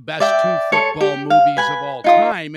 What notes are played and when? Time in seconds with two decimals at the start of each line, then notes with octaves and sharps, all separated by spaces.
0.20 D5 E5 G5
0.72 A4 C#5 C6
1.01 G4
1.30 F5
1.57 B4 G#5 B5
2.04 D#4 F4 D#6